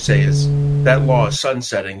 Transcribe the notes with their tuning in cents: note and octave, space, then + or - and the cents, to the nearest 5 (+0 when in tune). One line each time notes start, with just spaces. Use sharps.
D3 -45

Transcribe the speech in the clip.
say is that law is sunsetting.